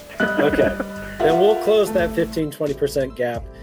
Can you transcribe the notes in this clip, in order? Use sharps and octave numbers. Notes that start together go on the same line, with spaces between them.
G3 D#5 F#6
F4 G4 A#4 E5 F#5
A3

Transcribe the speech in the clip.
Okay. then we'll close that 15 20% gap